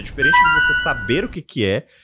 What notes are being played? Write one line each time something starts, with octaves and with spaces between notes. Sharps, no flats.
G6
B5
F6
F#6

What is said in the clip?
É diferente de você saber o que, que é